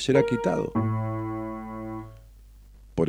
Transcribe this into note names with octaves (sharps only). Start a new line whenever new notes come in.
A#4
A2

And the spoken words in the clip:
será quitado. Por